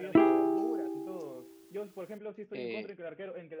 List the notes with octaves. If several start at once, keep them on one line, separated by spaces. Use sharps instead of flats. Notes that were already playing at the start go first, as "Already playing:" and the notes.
E4 G4 G#4